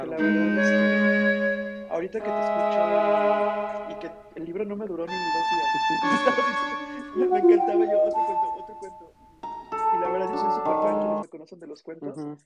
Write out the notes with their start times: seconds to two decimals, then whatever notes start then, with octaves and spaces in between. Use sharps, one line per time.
0.18 G#3 D#4
0.56 C#5
2.21 G#3 E5
5.09 A5
6.02 D4 C#5
7.16 F#4
7.31 F#5
7.42 F4
7.58 G5
7.72 F4
7.87 D#5
8.14 A5
9.43 A#5
9.72 A4
10.05 F#3
10.33 D4
10.65 D#3
10.82 G#3